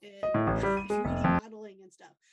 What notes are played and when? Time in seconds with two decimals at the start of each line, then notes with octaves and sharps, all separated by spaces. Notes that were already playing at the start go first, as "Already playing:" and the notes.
0.23 D#5
0.34 A2
0.47 A1
0.63 G3
0.77 D#7
0.90 G#3
1.05 F1
1.24 F2